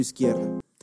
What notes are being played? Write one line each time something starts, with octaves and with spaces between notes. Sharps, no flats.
F3 G#3 C4 C5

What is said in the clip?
izquierda.